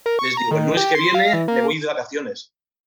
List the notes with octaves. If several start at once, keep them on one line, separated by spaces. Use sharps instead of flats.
A#4
C#6
A#5
D#3
G4
C6
F5
E3
A#3